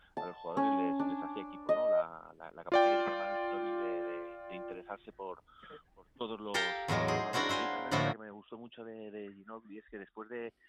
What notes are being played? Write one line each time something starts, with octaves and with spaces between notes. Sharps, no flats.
A5
C#4
D4
D#5
F4 D5 G5
G4 A4 A#4 F5 G5 A#5
E2 A2 F#3 G#3 A#4
D#4 G#4 C5
D4 E4 F#4 A#4 C5
E4 C5 F5 G#5
A2 D3 F3 A#3 E4 F#4